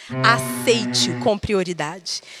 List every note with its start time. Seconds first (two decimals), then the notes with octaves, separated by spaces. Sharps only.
0.10 C3
0.43 B2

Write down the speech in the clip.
Aceite-o com prioridade.